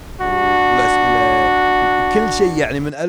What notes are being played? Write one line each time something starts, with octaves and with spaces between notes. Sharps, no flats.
D4 F#4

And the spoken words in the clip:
والأسئلة وكل شيء يعني من